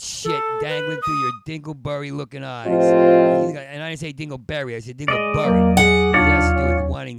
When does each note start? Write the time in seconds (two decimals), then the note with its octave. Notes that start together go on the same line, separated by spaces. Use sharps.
0.24 A4
0.69 B4
1.02 D#6
2.65 A2 F3 C4 F4 G4 D#5
5.08 G#3 D5 D#5
5.44 E2 F#3 A#3
5.77 G#4 F#5
6.14 D#2 D4 F4 C#5 D5 F6
6.53 C#4